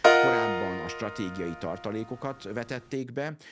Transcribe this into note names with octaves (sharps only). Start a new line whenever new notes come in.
F4 A#4 D#5 F#5 A#5 D#6